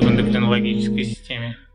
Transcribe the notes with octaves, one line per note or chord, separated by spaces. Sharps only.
A#2 G#3 A#3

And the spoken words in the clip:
в эндокринологической системе?